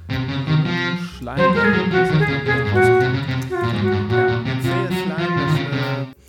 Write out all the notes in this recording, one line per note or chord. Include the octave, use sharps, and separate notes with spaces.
C3
C#3
D#3
F3
F#3 C5
G#3 A#4
G#4
F#3
F3 F#4
D#3
G#4
C#3
C3 G#4
G#2
F#4
A#2
C3
C#3
C3
F#4
F4
A#2
G#2
F#4
G#2
A#2 F#4
A#2
C3
C3 F4
F#3
F3 F4
C#3
D#3
C#3
C3